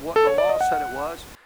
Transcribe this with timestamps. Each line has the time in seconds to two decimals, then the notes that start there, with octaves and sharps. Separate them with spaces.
0.16 A4
0.27 C#5
0.38 D5
0.49 D#5
0.61 F#5